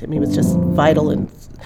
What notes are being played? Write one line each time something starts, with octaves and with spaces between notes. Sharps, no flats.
G1
F2
G1
G1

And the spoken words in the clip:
I mean, he was just vital and